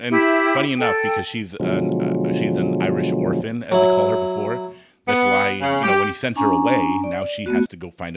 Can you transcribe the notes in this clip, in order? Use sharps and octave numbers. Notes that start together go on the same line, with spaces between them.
E4 G4
A4 G5
B2 D3 F3 F#3 G#3
F#3 E4
B3
C#3
G4
C#4 D4 G#5 A#5 C#6
D5
A3 B3 F#4